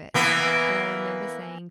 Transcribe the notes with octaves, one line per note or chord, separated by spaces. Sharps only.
E3 A#3 B3